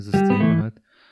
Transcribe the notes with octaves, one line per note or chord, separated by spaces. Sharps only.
G3
B3
E3 A3